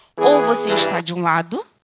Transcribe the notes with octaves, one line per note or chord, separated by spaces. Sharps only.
E3 B3 G#4
G2 E3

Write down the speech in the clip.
Ou você está de um lado,